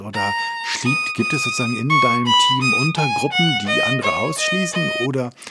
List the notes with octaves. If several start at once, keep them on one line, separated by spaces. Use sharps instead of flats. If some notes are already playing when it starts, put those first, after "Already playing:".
A#5
D#6
D#6
C#6
B5
D#6
G#5
F#5
D#5
C#5
D#5
D#5